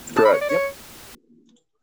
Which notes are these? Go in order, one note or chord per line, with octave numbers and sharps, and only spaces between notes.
A5
B5
C#5
D5
C#5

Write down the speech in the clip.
Correct. Yep.